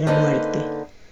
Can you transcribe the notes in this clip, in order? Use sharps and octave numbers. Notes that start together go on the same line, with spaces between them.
D3 A#3 D#4 B4 C5